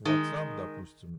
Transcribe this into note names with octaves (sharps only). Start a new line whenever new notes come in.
D#3 G#3